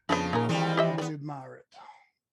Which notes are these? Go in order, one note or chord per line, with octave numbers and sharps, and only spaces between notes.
F2 C#3 F3 B3 D4 D#4 A5
A#2 D#4 G#4 A#4
F2 E3 G3 G#3
G4 D#5 E5
G3 B3 D5